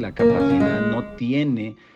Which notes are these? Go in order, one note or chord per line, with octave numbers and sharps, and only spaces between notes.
A#3
C#3
C#4
C#3
G#3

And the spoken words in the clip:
la capacidad, no tiene...